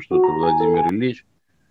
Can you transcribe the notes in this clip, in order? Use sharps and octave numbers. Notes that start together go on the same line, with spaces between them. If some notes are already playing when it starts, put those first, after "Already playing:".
F#4
A#5
G#5
A4
G#5